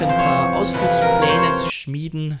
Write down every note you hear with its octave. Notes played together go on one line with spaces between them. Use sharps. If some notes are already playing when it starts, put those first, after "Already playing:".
Already playing: F2 C3 E3
C5
C#5
F2 C3 E3 B4
A#4
C#5
C5